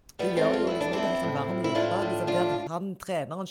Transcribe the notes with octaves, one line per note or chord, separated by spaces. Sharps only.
E2 G3 B3
A3 C4
E2
F4
E2 E4
D4
E2 C4 E4
A2
F3
E4
A2 D4 F4
A2
F3 D4 F4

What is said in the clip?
det gjør jo liksom, jeg blir helt sånn varm i hjertet, liksom der han treneren